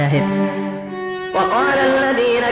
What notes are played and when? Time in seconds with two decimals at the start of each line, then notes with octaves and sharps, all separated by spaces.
0.10 G3 D4
0.89 F#4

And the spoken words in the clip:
आहेत وقال الذين